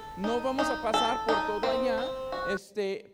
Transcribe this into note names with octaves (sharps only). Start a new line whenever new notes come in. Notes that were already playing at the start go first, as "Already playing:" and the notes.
Already playing: A4
D#4
D#4
A4
D#4
C4
C4
F#4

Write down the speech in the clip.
no vamos a pasar por todo allá, este,